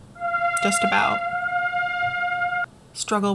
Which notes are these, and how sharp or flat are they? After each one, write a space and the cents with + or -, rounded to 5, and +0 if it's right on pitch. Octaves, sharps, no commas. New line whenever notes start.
F5 -15
F5 +25